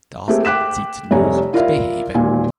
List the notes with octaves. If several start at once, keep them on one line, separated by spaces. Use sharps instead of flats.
A3 A#3 C4 G4 G#4
G5 D6 F#6 B6 E7
F1 C3 G3 C#5 G#5 A#5
E4 F4 A#4 D5 E5 F5
E1 D#2 A#2 D#3 G#5